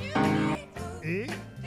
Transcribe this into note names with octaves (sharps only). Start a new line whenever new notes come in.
C#2 C3 D#3 G#3